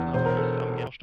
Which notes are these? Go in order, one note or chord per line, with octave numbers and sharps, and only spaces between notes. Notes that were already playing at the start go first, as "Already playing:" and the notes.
Already playing: E2
E1 C5
A#4
A4